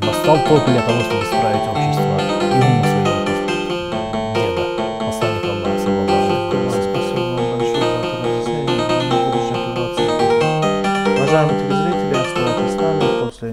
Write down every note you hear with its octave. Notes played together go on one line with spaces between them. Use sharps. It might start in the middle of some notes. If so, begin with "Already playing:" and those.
F3 D4
D#4
F3 F4
G4
A2 F4
D#4
A2 F4
A4
F3 C5
C5
F3 A#4
A4
A2 G4
A2
D3
G2
F3 F4
D#4
G2 F4
G4
D3 D5
G2 D5
F3 D#5
G2 D5
F3 C5
F3
A2
A2
F3 A#4
F3
A2
A2
F3 A4
F3
G2
G2
F3 G4
F3
G2
G2
F3
F3
A#2
A#2
D4
F3 D#4
F3
A#2
A#2
F3 D4
D#4
F3 D#4
D4
A#2 C4
A#2
F3
F3
A#2 D4
D#4
A#2 G4
A#4
D#3 C5
G2 D#5
G3 D5
D5
G2 A#4
C5
D#3 D5
G2
G3
G2
F3 D#5
D5
F3 A4
D#4
G2
G2
F3 A#3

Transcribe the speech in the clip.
восстал только для того, чтобы исправить общество и уму своего деда, посланника Аллаха, саллаллаху алейхи Спасибо вам большое за это разъяснение, но мы вынуждены прерваться на перерыв. Уважаемые телезрители, оставайтесь с нами. После